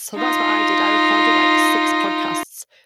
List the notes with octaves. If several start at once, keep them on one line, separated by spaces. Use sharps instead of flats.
D#4 F4